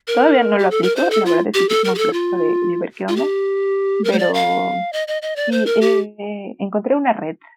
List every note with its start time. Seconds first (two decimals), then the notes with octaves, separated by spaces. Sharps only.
0.07 A#4
0.59 G4
0.71 A4
0.83 A#4
0.96 C5
1.11 A4
1.26 F4
1.54 G4
1.69 A4
1.84 A#4
1.95 G4
1.98 A4
2.13 F4
3.08 F4
3.16 G4
4.04 A#4
4.12 C5
4.19 D5
4.34 F5
4.93 D#5
5.08 D#5
5.22 D#5
5.36 D5
5.52 C5
5.66 A#4
5.81 G4